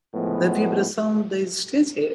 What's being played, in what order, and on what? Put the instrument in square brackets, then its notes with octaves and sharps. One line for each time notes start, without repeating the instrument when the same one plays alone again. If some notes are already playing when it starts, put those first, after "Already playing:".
[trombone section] A2 F3 G#3 B3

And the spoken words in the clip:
da vibração da existência.